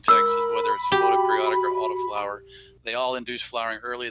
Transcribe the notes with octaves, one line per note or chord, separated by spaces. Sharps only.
A#4 B5 E6
F#4 G4